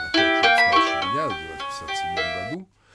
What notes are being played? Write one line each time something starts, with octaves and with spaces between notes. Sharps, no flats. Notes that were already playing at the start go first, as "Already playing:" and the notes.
Already playing: F#5
E4 G4
A#3 G5
B5
E4 G4 C#6
D5
C#4
G4
C#4
G4
A#3 E5